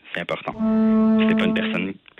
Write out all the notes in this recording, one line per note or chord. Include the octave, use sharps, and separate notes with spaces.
A3